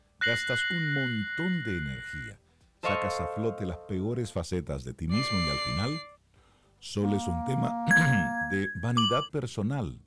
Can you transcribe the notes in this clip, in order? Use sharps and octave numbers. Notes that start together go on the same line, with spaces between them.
F#6 A#6 C7 F#7
A4 C5 D#5 F5 C#6 E6
D5 C7
A#3
G#6
D6 F#7